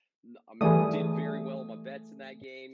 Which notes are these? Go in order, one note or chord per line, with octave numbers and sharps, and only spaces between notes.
E3 G3 A3 G#4 D#6